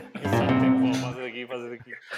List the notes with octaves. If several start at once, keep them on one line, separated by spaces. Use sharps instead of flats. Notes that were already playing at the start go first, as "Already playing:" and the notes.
G2
A#2
F#2
C3